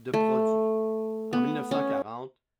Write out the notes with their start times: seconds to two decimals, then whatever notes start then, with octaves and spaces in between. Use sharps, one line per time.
0.14 A3
1.33 B3
1.71 C#4